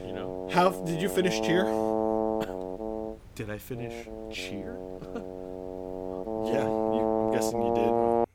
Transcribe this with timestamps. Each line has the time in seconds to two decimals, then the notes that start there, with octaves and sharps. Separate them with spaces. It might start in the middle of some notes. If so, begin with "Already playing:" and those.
Already playing: F#2
1.20 A2
2.45 F#2
2.78 A2
3.72 A#2
4.04 A2
4.36 F#2
4.99 F#2
6.25 A2
7.52 A#2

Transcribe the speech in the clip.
You know? How did you finish Cheer? Did I finish Cheer? Yeah, you. I'm guessing you did. Bro,